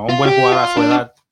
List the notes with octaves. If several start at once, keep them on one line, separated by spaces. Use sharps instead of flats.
F4
G4
F4
D4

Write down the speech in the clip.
un buen jugador a su edad.